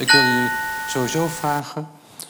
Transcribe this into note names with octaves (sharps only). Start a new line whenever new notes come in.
A5 F#6 A#6 F#7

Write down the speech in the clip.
Ik wil jullie sowieso vragen